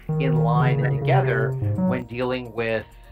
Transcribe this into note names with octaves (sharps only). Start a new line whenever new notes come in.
D#3
D#3
C#3
C#3
C3
G#2
F#3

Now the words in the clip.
in line and together when dealing with